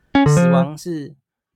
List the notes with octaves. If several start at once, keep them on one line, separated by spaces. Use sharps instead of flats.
C#4
D3
F3